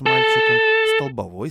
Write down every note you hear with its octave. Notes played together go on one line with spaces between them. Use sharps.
A4